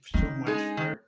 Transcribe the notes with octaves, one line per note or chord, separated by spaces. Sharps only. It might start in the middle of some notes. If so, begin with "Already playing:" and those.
D#3 C#4
G#3 D#4 G#4
D#3